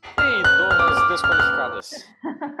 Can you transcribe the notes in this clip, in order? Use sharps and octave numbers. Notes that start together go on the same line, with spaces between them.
F6
F#6
F6
D6
F6
D6
F6
F#6
F6